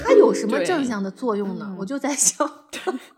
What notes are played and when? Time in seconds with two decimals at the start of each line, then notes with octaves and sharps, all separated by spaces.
0.08 C#4 E4 G#4 A#4 C5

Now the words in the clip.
他有什么正向的作用呢？嗯我就在想，